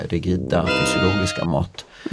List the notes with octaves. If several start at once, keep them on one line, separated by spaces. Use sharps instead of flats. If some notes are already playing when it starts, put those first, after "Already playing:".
C2
D#4 B4 F5 E7
D#5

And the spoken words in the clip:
rigida fysiologiska mått